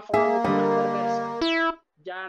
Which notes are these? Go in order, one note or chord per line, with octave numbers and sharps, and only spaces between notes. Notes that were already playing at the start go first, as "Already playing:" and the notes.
A#3 G#4 E5
D3 G3 D#5
E4